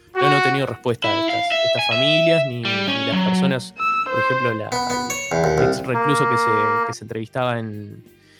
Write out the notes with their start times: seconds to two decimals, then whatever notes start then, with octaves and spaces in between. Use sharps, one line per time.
0.16 F#4
1.04 E4
1.29 F5
1.52 E5
1.79 G#5
1.92 E5
2.65 G3
2.88 C#4
3.12 F#3
3.78 E6
4.09 C5
4.72 B3
4.90 B3
5.10 C#5
5.32 E2
5.44 D#2
5.58 C2
5.94 A#3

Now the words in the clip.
no han obtenido respuesta de estas, estas familias ni, ni las personas, por ejemplo, la- al, ex recluso que se, que se entrevistaba en,